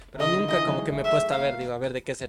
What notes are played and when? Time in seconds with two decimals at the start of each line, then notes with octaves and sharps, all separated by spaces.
0.14 C3
0.20 C#3 D#5
0.30 D3
0.39 D#3
0.48 E3 D#5
0.58 F3
0.67 F#3
0.77 G#3
0.90 A3
1.04 A3 E5
1.19 A3
1.32 A#3 F5